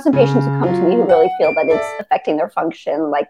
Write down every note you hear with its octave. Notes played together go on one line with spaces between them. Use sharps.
C#3
F#3 F4
F#5
D7
A4 D5 E5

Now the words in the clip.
some patients who come to me who really feel that it's affecting their function like